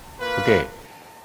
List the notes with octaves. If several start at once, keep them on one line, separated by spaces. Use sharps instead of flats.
A#3 F4 B4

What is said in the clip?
Oke,